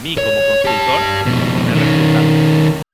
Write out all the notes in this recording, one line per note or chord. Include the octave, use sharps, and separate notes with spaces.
C#5
G4 A5
F2 B2
D#3 C#4